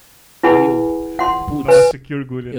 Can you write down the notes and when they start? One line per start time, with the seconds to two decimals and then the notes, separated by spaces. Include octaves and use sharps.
0.43 E4 G#4 B4 F#5 G#5 B5
1.19 F#5 C6
1.68 B4 G#5